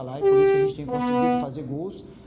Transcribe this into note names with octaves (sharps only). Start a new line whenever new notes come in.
G4
B3